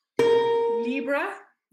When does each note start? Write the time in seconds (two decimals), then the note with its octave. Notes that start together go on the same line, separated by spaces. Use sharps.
0.19 A#4